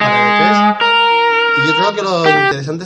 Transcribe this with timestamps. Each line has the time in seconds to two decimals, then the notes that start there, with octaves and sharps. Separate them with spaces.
0.01 G#3
0.81 A#4
2.26 G4